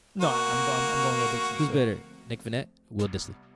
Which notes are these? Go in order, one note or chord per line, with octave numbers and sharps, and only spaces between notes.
A#3 F#4